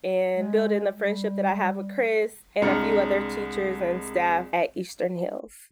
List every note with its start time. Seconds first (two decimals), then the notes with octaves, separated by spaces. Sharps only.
0.36 G#3
0.99 G3
2.62 C2 G#3 D4 A#5 F6 C#7